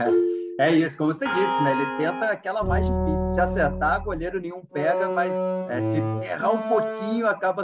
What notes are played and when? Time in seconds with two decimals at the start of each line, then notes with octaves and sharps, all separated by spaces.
0.05 F4 A4
1.26 C4 G#4 A#4
2.62 D#1 F#3 E4
4.72 F#3
5.70 A2
6.40 A3